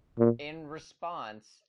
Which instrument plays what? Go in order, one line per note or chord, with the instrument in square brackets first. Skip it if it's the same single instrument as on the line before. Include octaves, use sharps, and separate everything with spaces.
[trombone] A#2